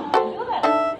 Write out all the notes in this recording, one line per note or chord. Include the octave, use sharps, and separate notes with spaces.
F#4 A4 C5
D4 D#4 A4 E5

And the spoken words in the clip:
ayúdalo.